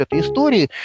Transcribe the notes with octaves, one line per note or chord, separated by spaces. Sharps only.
C#2 G#4